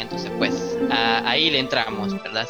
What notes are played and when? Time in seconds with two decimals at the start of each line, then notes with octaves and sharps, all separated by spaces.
0.11 F3
0.30 A#3
0.40 C4
0.52 A#3
0.71 A#3
0.81 C4
0.90 A#3
1.90 G3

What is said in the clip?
Entonces, pues ahí le entramos, ¿verdad?